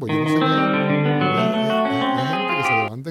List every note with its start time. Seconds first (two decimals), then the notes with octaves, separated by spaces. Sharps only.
0.09 D#3
0.26 D#3
0.41 C4
0.58 G3
0.73 D3
0.90 D3
1.06 B3
1.21 F#3
1.38 A3
1.54 A3
1.70 F#4
1.85 C#4
2.01 C4
2.18 C4
2.33 G#4
2.49 F4
2.65 G4